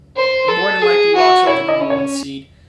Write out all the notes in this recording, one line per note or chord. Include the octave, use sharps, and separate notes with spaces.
C5
A4
G#4
F#4
E4 C#5
D#5
C#4
C#5